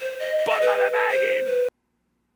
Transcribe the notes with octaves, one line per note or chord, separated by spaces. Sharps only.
C5
D#5
D#5
D#5
B4
C5
B4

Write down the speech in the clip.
por la de Megan.